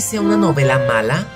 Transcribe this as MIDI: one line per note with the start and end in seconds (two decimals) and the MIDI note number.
0.19 0.51 64
0.58 1.02 73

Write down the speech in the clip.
sea una novela mala,